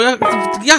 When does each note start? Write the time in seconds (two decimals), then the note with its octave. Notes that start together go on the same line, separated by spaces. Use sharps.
0.22 G#4
0.25 D#5
0.28 F#4
0.32 E4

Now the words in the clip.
ja, ja